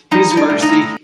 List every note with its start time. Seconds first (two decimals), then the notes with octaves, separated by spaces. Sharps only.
0.11 G3 D#4
0.31 G3
0.37 D4
0.50 A2
0.62 D#4
0.69 A2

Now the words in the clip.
His mercy,